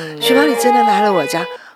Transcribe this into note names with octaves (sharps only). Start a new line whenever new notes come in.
A#3 D5
G#4
B4